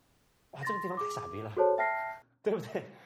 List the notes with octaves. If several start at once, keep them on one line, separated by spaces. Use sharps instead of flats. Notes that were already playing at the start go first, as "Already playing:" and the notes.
C6 A6 A#6
G#4 D6
F#4 G#4 A4 C5 C#5 A5
E5 G5 A5 F6 A#6 C7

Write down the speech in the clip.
哇，这个地方太傻逼了，对不对？